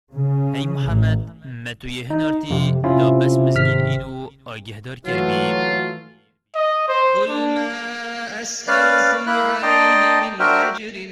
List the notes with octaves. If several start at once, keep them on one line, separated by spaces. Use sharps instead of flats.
C#3
A1
D#4
F2 C3
C3 C#4 E4 F4
G#1 F6 B6
E3 F#3 A3 F4
D#5
C5
D4
C#4 B4 D5 F5
A#3 E4 E5 F#6
D4 D#5 G5 A5 A#5 C6
D4 F#4 A#4 C5 E5 G5